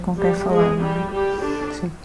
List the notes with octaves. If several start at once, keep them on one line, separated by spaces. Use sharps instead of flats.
G3 G4
G#3 G#4
G3 G4
G3 G4
D3 D4